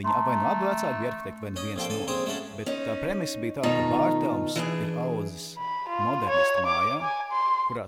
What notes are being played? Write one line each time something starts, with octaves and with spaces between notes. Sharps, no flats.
A3 A5 A#5 C6
C#4 D#5
A#1 F2 F4 A4 G5
C#2 A4 G#5
A#1 C4 G#4 C5 A#5
G#3 A3 C#4 F#4 A4
C#4 D#4
B2 D#3 A3 D#4 F4 A#5
E3 D4 G#4
B5
F4
C#5
D6
G#5
C6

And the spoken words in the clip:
viņa, vai nu abi vecāki bija arhitekti, vai nu viens no. Bet tā premisa bija tāda, ka Bārtelms ir audzis modernistu mājā, kurā